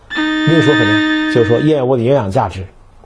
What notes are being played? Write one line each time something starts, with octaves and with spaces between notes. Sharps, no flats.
D#4 A6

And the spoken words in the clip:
另说什么呀？就是说燕窝的营养价值。